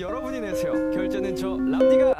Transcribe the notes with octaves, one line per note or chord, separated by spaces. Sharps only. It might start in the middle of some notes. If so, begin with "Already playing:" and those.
D#4 D#5
D#4
D#4 C5
D#4
C4
F#4
C4
C4
E4 C5